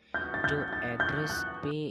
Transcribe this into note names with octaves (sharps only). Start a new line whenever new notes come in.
E3 B3 F#4 G6
A6
G6
A6
G6
F#6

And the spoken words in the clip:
जो एड्रेस पे